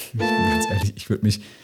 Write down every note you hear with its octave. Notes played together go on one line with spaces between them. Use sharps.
A3 A#3 F4 B4 A5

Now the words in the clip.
ich bin ganz ehrlich, ich würde mich